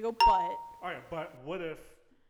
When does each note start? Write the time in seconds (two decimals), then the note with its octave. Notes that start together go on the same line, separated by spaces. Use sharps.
0.20 A#5